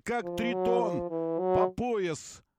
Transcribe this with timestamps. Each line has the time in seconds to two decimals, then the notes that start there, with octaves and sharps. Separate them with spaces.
0.22 F3
0.51 F#3
0.81 F3
1.10 E3
1.39 F#3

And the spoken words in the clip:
как тритон, по пояс